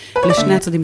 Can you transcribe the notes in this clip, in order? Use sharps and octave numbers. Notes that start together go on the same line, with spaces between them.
B4
C#5
D5
D3 A3 E5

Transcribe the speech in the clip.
לשני הצדדים.